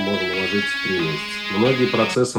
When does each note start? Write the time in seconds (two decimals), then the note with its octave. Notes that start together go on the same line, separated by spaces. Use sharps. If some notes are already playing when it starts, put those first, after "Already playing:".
Already playing: E4
0.33 C#4
0.99 G#3
1.65 G#3
1.99 F#3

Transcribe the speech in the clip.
можем уложиться в 3 месяца. Многие процессы